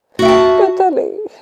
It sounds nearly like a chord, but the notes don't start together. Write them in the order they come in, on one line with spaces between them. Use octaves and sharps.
F#4 E5 G5 A5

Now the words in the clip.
पता नहीं